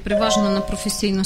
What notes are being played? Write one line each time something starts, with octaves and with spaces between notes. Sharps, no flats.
D#5
C#5
F#5
C6
C#5